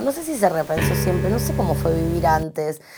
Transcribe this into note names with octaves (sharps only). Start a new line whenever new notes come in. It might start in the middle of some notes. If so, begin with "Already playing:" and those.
C#2 G2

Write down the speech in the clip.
No sé si se repensó siempre, no sé cómo fue vivir antes.